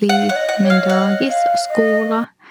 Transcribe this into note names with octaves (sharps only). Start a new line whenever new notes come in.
F5 F#5
C#5 F#5
D#5
F#5
C#5
F5
D#5 F#5
F5
D#5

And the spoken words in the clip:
liv med dagis och skola,